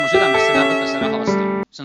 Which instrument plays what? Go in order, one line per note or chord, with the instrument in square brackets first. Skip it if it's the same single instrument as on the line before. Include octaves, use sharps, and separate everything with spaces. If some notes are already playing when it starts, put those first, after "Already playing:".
Already playing: [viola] E5
[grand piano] G4
A4
C#4
A3
G3